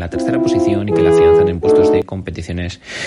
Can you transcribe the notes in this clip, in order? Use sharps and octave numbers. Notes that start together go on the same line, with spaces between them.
C4 E4 F4
E3 G#4
A3 D4 D#4 F#4 A4